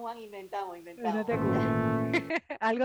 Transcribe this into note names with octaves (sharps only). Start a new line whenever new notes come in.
G#1 A#2 E3 A3 C#4 C5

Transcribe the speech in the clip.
Juan, inventamos, inventamos. No te ocupes. Algo